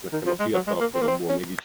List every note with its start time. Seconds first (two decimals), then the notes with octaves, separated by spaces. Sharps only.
0.13 D#3
0.27 F3
0.40 G#3
0.54 F#3
0.67 G#3
0.81 A#3
0.95 C4
1.02 A#3
1.08 C4
1.29 C#4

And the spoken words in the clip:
nekem a fiatal koromból még így